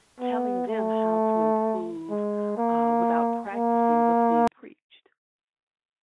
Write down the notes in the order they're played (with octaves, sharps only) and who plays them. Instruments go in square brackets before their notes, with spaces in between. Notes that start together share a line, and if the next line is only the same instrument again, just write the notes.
[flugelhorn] B3
A3
G#3
A#3
A#3